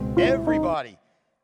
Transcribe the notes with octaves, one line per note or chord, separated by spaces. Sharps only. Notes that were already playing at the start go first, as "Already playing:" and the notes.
Already playing: C#2 B2 G#3 C4
F4
E4
D#4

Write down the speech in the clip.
everybody.